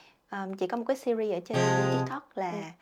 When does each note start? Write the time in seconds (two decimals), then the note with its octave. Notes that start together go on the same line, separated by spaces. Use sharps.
1.53 C3 F3 G#3 G4